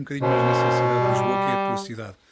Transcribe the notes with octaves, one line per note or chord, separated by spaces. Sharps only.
B2 A#3 C#4 C5
G3